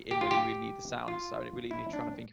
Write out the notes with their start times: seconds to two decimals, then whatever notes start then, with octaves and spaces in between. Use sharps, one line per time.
0.11 G4
0.21 F4
0.31 G4
1.08 F4
1.71 E4
1.93 D4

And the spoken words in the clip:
it in when you really need the sounds. So I really need trying to think